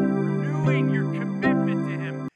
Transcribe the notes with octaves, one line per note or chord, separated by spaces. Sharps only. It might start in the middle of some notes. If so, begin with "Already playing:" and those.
Already playing: D3 G3 C4 E4 G4
D3 G3 C4 E4 G4
D3 G3 C4 E4 G4